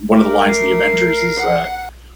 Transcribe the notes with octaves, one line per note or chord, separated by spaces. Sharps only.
A3 A#4 D6
C7
F#5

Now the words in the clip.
one of the lines in the Avengers is uh